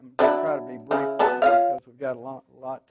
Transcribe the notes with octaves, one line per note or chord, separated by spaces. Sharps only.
F#3 D4 E4
C#3 E4
F#3 B3 A5
F4 C#5 F5